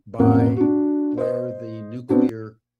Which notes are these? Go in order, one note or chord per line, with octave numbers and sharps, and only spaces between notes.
A1 F2 A#3 F#5
D4 F#4
C5 D#5
B3 C4 D4 F#4